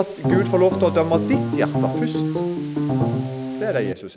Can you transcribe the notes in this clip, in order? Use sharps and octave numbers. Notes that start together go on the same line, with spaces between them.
C3
A#2
G2
G#2
A#2
D3
C3
D#3
D#3
F3
D3
D3
C3
A#2
C3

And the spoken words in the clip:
at Gud får lov til å dømme ditt hjerte først. Det er det Jesus